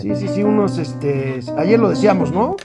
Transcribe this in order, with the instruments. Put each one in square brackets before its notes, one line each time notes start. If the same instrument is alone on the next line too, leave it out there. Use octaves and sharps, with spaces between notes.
[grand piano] B2 D4
D4
C4
B2
B2
D#4
D4
B2 C4
B3
C4
D4
F2 B3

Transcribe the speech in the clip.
Sí, sí, sí, unos, este, ayer lo decíamos, ¿no?